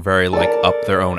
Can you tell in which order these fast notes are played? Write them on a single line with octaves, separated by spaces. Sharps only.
A4 D5 A#4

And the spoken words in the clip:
very like up their own